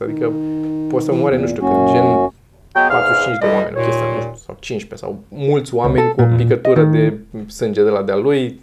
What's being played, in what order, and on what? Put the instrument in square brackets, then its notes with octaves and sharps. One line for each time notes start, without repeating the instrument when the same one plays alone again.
[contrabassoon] D#3
E3
[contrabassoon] E2 [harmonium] A#2
[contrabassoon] F#1 [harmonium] F#2 C#4 F#4
[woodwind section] F#3 G#3 B3 [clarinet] G5
[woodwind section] E2 G#2 F6 [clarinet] F5
[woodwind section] D3 E3 G3 [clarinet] D#5
[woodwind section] D#2 A#2 [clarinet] C#5
[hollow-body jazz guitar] C#2
A4
A#2
D#5
D#3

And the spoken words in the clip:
Adică poți să moare, nu știu, cât gen 45 de oameni, o chestie, nu știu, sau 15 sau mulți oameni cu o picătură de sânge de la de-a lui.